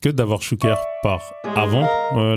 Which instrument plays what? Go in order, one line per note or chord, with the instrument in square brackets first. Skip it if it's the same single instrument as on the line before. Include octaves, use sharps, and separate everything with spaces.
[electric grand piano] D5 E5 C#6
[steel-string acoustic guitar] A2 G4 G#4 [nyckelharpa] G#3 C6
[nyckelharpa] A#4 A#5 [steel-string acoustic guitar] D#5 F5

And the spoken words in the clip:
que Davor Schuker part avant euh,